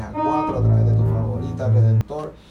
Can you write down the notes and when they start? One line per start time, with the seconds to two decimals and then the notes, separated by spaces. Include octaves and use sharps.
0.15 D#4
0.54 A1
0.97 D#2
1.32 E2
1.61 A2